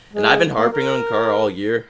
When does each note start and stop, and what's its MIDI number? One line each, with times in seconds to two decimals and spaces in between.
0.13 0.41 56
0.56 0.71 58
0.72 1.50 70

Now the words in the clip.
And I've been harping on Carr all year.